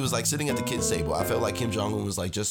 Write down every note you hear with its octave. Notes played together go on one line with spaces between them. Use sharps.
G#2 E3
B2 A#3 B4
D#2 A3
F#1 F#2 F#3 C4 F4 D#5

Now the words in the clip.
was like sitting at the kids' table. I felt like Kim Jong Un was like, just